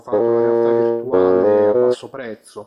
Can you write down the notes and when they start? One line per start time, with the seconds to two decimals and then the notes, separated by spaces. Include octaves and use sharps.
0.12 G#2
0.19 A#2
1.12 F#2
1.43 G#2
1.74 B2